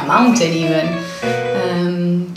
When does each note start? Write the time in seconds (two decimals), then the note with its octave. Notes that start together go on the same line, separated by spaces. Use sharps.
0.12 C#4
0.33 D4
0.63 E4
0.84 D5
0.93 C#5
1.22 B2 A#3 B4
1.45 B4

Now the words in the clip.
a mountain even. Um,